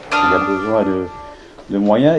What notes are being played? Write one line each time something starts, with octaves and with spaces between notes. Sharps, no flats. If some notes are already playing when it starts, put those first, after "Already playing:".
D4 D#6 F6